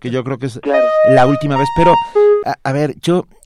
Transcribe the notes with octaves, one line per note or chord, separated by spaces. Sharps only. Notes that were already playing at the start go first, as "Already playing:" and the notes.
D#5
A#5
G#4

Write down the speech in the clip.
Que yo creo que es Claro. la última vez. Pero, a, a ver, yo,